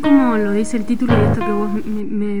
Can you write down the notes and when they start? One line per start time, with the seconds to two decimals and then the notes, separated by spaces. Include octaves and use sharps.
0.04 D#4
1.09 G#1 D#2 G#2 A#3 C#4 G5
1.41 F4